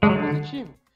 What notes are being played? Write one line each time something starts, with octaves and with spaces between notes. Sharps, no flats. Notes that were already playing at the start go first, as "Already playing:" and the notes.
G#3
F#3
D3